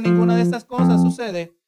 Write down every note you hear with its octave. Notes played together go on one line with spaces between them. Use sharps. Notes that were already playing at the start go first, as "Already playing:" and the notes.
F3
F2